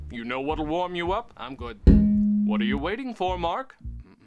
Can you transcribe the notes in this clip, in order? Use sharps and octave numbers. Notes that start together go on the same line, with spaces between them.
G#3